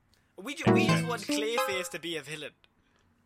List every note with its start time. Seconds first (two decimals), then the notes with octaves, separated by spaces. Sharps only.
0.66 A#2 G3 A3 A#3 E4 F#4
0.88 A2 E3 C6 G6 C#7 E7
1.29 D4
1.57 C5 G#5 D#6 E6 G6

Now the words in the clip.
we ju- we just want Clayface to be a villain.